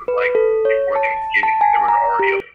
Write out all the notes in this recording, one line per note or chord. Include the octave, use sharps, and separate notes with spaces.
B4
A4
C#5
A5
A5
G#5
A#5
G4